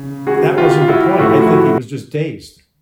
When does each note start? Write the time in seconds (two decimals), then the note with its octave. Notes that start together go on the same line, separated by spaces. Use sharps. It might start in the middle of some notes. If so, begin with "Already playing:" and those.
Already playing: C#3
0.27 F#4 G#4
0.57 F4 G4
0.81 F4
0.88 E4 F#4
1.08 G4
1.18 A2 F3 A3 E4 F#4
1.42 E4 F#4